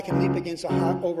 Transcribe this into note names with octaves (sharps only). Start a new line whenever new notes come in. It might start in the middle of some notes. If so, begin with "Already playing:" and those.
C#2 C#3 F#3
C#2 C#3 F#3